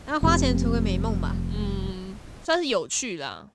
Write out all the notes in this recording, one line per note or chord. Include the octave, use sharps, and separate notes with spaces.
F1 C3